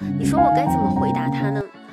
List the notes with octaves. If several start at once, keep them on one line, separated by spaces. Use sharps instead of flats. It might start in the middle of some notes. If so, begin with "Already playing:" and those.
Already playing: G1
C#3
C#2
D#4 F5 G#5
D#3
F2 G5 A#5
G1
C3 G5 A#5
A#3
C#3
C#3